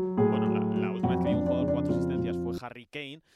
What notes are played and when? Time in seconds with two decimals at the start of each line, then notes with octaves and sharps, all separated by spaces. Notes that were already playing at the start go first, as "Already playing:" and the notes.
Already playing: F#3
0.17 A2 G#4
0.46 F#3
0.74 F#3
1.03 F2 F#4
1.25 D4
1.32 F2
1.47 D4
1.61 C#3
1.68 D4
1.89 F2 F4
2.18 F2